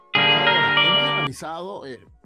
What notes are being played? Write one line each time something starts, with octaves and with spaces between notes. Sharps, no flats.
D3 G3 A#3 D4 G#4
A#4
D5